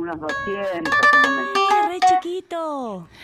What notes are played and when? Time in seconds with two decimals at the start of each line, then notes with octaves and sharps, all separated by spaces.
0.29 C#5
0.85 C#5
0.92 D5
1.03 D5
1.13 D5
1.24 C#5
1.55 G4
1.70 G#4
2.02 F#4